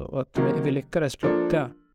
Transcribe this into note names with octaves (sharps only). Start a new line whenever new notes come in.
C3 D#3 F#3 A#3
F3 A#3 D4 F4 A4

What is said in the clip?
Och att vi lyckades plocka